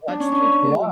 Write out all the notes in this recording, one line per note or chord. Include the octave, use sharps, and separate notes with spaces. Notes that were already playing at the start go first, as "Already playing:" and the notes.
D4
C#4
D4